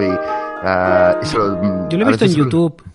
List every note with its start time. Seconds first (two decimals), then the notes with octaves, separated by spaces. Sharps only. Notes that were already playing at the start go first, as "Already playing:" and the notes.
Already playing: A#3 D#4
0.09 G4
0.28 G#4
0.56 F5
0.85 F3 G#3 D#4 D#5
1.05 F5